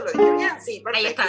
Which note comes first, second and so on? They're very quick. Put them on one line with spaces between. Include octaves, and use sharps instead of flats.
D4 G#4 F4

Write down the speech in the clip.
¿Lo dije bien? Sí, perfecto.